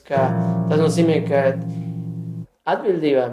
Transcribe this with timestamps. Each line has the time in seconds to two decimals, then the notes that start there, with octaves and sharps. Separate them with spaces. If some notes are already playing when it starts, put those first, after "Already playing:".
0.14 A#2 E3 F3 G3 C#4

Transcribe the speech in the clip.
ka tas nozīmē, ka atbildība,